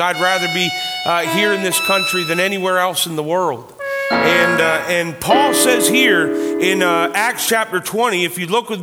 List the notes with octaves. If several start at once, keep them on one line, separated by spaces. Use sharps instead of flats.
F#5
E4
E6
C#5
F2 A#2 E3 A#3 F6
G#5
D4 E4 G#4 D5